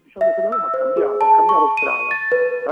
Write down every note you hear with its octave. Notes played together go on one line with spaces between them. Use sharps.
E5
E6
C5
G#4
A5
C#6
D#7
A6
B4